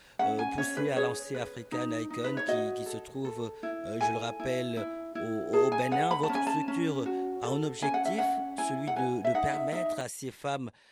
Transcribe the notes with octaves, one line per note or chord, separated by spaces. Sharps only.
C#4 F#5
G#5
C#4 C#5
B4
G#4 C#5
B4
D#4
D#4
B4
C#5
F#4 D#5
A4
A4
E4
A4 G#5
E4
E4
E4
G#4 A5
G#5
B4 F#5
B5
A5
C#4
G#5
A5
C#4
F#4
A4
C#4 G#5
F#5
E5
C#4 F#5
E4 G#5
F#5
B4 G#5
E5
D#4 F#5
E5
D#4 E5